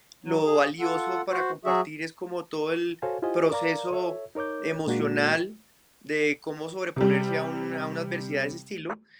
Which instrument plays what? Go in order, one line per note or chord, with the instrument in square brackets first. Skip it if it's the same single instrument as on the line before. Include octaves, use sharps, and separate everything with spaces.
[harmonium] F#3
G#4
F4 A4 F#5
F#4 C5
F#3 F#4 G#4 E5
[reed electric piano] F#4 A4 C5 C#5 F5 G#5
E4 F4 G4 C5 D#5 G#5
A#4 D5 F5 A#5 D6
A4 C#5 E5
D#4 A#4 C#5 D6 G6
A#2 G#3 A#3 D4 F#4
[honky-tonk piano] C3 G3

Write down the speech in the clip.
lo valioso para compartir es como todo el proceso emocional de cómo sobreponerse a una, a una adversidad de ese estilo.